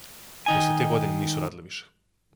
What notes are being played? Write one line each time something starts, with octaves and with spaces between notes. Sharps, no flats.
D#3 D#4 G#5